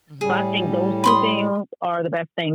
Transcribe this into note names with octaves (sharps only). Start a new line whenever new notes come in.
A2 G3 G#4
B5 C6 D#6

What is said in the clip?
Mm-hmm. So I think those two things are the best thing.